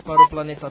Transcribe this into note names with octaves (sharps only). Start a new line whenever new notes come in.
B5